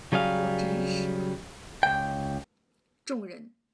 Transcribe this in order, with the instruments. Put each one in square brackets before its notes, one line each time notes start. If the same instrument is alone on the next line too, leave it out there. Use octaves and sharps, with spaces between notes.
[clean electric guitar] C#3 F#3 G3 G#4 F5
C#2 G5